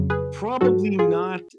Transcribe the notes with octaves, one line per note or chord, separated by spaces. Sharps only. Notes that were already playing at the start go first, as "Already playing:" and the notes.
Already playing: F2 C#3 F#3
G#4 B4
G#2 F#3 F#4 A4
F4 G#4